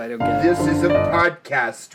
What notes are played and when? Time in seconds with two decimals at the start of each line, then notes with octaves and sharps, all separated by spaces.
0.20 G1 F5
0.57 F#2 D3 F3
0.90 D5
0.95 G1 D#5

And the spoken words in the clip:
I don't get it. this is a podcast.